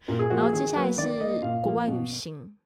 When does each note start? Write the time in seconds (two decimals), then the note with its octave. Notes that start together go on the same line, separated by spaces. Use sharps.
0.08 A#2 A#4
0.19 G#4
0.30 F3 A#3 F#4
0.42 G#4
0.53 D#3 G#4
0.75 F#3 A#3 B4
0.97 D#3 D5
1.20 A#3 D#5
1.42 A#2 F5
1.64 F3 A#3
1.88 B2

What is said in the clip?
然后接下来是国外旅行。